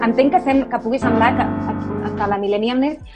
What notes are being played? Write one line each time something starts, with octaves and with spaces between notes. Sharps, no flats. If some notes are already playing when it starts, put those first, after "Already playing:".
Already playing: F3 A3 A#3 C4
G1 F2 D3 A3
G#3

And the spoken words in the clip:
Entenc que, sem, que pugui semblar que, que la millennialness,